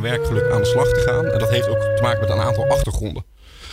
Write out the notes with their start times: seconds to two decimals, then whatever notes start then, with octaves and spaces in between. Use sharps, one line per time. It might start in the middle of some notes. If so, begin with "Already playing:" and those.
Already playing: D3
0.11 A#4
0.34 A#2 B4
1.24 G#2 C#5
2.15 G2
2.37 G#2
2.59 C#3 C#5